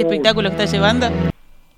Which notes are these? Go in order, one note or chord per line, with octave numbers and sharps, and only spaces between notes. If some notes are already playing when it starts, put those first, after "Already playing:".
E2 E3
F#2 F#3